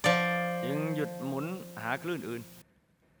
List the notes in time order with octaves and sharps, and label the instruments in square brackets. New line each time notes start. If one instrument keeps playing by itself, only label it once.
[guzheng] F3 D5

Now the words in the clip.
จึงหยุดหมุนหาคลื่นอื่น